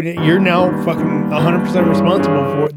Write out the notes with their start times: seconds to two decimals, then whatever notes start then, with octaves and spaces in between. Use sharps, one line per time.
0.17 D#2 D#3 G3 B3
0.57 D#2 D#3 G3 B3
0.96 D#2 D#3 G3 B3
1.38 D#2 D#3 G3 B3
1.76 G2 E3 G3 C#4 G#4
2.17 G2 E3 G3 C#4 G#4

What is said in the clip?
you're now fucking 100% responsible for what